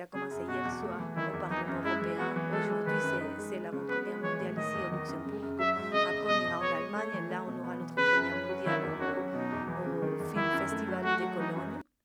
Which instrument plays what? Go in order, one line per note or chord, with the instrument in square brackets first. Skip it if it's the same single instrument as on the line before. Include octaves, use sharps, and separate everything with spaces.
[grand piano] C#3 [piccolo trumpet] G#4
[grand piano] F#2
[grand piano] B2 [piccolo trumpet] F#4
[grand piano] E2
A3
E3
[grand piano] D#3 [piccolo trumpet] E4
[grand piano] E2
[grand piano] E3 [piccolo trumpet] D#4
[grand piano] F#2
[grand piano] G#3 [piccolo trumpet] E4
[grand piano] E3
[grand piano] B3 [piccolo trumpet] F#4
[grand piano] E3
[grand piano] G#3 [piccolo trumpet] A4
[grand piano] E3
[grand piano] D#3 [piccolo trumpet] B4
[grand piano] F#2
D#4
G#3
G#3
C#3
[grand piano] B3 [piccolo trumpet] B4
[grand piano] G#3
[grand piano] E3 [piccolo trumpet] C#5
[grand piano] A2
[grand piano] D#3 [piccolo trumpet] D#5
[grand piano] E2
D#3
F#2
C#3
F#2
[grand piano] F#3 [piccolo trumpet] E5
[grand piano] G#2
[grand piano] C#3 [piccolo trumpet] D#5
[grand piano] E2
[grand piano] B2 [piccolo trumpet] D#5
[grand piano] E2
[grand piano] B3 [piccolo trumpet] C#5
[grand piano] G#3
[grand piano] A3 [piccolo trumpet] C#5
[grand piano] E3
A3
B2
B3
E3
[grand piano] C#3 [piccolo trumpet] B4
[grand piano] F#2
C#4
F#3
[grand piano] D#3 [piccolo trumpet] E4
[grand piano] E2
[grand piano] C#4 [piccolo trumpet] F#4
[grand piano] F#3
[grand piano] B2 [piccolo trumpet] D#4
[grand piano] E2
E3
C#3
D#3
E2
[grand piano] D#3 [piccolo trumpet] E4
[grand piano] F#2
A3
F#3
[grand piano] A3 [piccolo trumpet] F#4
[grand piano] F#3
[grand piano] E3 [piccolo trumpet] D#4
[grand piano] F#2